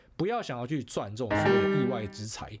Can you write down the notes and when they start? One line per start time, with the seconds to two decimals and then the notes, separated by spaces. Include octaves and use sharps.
1.31 G#2
1.38 D#3
1.45 G3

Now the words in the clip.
不要想要去赚这种所谓的意外之财。